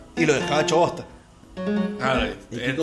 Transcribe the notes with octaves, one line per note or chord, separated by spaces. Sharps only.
B3
F3
F#3
G#3
F#3
A3
B3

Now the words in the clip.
Y lo dejaba hecho bosta. Claro, Y eh, Kikoku.